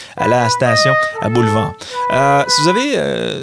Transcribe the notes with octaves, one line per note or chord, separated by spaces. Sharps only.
B4
D#5
A4
B4
B4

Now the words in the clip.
à la station à Boulevard. si vous avez,